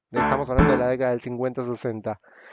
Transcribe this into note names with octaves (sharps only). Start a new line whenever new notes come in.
D2 D3 A3 D4 A4
D2 D3 E3 A3 D4 A4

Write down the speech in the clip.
Estamos hablando de la década del 50-60.